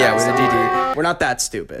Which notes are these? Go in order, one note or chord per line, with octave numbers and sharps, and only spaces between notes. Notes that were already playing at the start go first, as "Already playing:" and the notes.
Already playing: A3 G4
F#4
C4